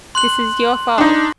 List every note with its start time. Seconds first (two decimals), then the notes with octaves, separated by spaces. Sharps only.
0.15 C6 F#6 F#7
0.98 D4 D#4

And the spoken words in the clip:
This is your fault.